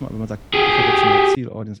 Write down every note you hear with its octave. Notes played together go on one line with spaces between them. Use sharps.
G4 G#4